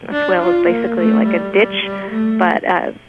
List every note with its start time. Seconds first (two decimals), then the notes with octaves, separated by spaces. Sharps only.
0.12 D4
0.40 F4
0.68 A#3
0.97 A3
1.25 G3
1.54 G3
1.83 G3
2.11 A3